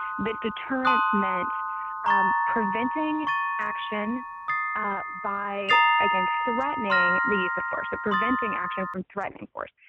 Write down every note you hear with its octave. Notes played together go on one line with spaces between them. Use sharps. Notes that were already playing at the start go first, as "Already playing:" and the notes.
Already playing: A5 C6 D#6 F#6
A5 C6 D#6 F#6
A#5 C#6 A6
C#6 A6 D#7
D#6 A6 C7
A#5 D#6 A6 C7 F7
C6 F6 A#6
C6 D#6 A6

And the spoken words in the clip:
That deterrence meant um, preventing action uh, by, again, threatening the use of force, so preventing action from threatening force.